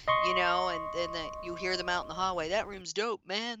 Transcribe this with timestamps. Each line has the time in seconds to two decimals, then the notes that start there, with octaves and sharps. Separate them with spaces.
0.08 D#5 C6 C#6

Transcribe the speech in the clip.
you know, and then you hear them out in the hallway. That room's dope, man.